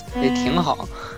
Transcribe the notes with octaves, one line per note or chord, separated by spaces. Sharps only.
B3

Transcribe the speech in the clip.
也挺好，